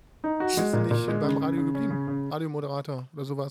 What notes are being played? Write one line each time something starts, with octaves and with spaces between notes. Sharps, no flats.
D#4
F#4
G#3
A#2
A#2
G#3
C#3
C#3
C#3
C#4
C#3
C#3